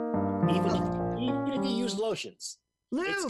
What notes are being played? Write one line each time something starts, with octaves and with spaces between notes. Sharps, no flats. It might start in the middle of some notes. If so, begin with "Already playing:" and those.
Already playing: A#3 D#4
G2
F3
A#1
A#2
C#4
G3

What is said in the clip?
Even Well- if even if you use lotions, it's Lube.